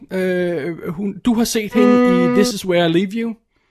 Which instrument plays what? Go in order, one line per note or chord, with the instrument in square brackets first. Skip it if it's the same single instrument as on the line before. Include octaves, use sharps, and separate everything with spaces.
[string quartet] B3